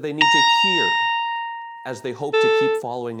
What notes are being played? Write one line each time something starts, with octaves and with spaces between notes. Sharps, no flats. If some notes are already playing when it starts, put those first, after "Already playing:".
A#5
A4